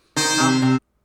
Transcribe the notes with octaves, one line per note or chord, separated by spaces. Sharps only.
D#3 C5
C3
C3